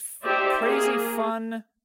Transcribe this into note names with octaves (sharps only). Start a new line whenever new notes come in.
D#4 G4 C5 D5 E5
A#3 G#4